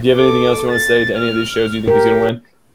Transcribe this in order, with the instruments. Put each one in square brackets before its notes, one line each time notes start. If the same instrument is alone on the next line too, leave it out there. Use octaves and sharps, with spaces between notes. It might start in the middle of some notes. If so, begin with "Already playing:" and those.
[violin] A4 D6
A6
F6
[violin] G4 [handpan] A#4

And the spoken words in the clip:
do you have anything else you want to say to any of these shows you think he's going to win?